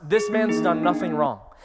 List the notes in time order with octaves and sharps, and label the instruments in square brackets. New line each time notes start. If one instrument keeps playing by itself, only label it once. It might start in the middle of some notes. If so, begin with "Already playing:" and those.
[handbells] G#4
A#3
[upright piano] D#3 D#4 [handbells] G#4
[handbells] A#3
D4
A#3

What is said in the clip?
This man's done nothing wrong.